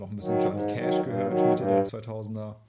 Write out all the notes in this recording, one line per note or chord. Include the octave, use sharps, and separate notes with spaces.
D#3 F#3
G#2
D#3 F#3
G2
D#3 F#3
G2